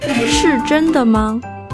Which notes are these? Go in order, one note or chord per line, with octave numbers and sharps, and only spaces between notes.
D5
C#4
A#3
A#4
D4